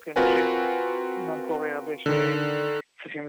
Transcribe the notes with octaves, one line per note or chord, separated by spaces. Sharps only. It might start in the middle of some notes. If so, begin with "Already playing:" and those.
C4 F4 F#4 A#4 B4 G#5
D3 D#3